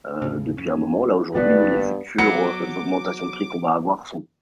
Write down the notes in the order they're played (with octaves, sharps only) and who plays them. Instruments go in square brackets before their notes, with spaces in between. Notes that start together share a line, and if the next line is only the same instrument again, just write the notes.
[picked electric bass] E2 A2 C#3
F2 C#4
[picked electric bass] G#1 D#3 A#3 [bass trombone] G2 [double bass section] B3 [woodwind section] B4 D5
[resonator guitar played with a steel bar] F#3 [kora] B3 [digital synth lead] D6 [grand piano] C#7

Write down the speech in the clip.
depuis un moment. Là, aujourd'hui, nous, les futures, augmentations de prix qu'on va avoir sont